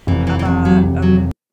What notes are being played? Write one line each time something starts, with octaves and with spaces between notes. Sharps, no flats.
F1 E3
E3
E3
E2 C3 F3
F#3
F1
F#3